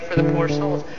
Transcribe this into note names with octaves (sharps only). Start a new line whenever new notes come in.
D3 E3
D3